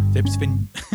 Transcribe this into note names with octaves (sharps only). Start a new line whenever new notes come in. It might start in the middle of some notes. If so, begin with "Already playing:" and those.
Already playing: G1 G2
C#4